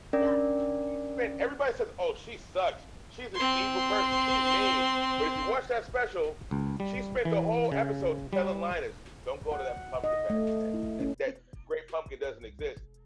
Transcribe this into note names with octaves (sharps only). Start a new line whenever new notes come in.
C#4 D4 A#4 D5
C4 C6
C#2
G3
E3
C#3
G3
F#5
D#5
A3
E4
C#4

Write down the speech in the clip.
yeah. she spent. Everybody says, "Oh, she sucks. She's an evil person. She's mean." But if you watch that special, she spent the whole episode telling Linus, "Don't go to that pumpkin patch, man. That that great pumpkin doesn't exist."